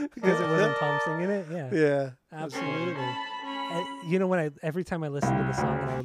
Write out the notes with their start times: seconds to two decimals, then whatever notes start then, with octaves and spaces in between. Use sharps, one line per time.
0.22 A#4 D5 D#5 A5
2.53 C#4 C5
2.98 A5 B5
3.43 C#4 B5
5.22 C2
5.58 D2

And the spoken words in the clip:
because it wasn't Tom singing it. Yeah, Yeah, absolutely. And you know when I every time I listened to the song and I would